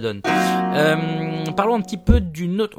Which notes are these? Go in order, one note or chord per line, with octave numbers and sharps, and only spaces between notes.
F#3 A#3 C4 D#4 F4 F#4